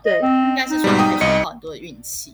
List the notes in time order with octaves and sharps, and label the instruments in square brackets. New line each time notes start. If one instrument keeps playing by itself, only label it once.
[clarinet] D#5
C4
D#4
[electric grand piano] G#2 B2 G3
G5 D#6
C2 D#5 C#7